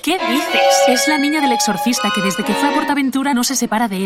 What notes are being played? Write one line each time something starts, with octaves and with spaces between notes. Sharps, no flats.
E4 F4 F5
C#5 E5 F#5 G5 F#6 C#7
G#6 C#7
D5 G#5
C5 D#6 F#6
C#4 D#4 F#4 A#4 A5 B6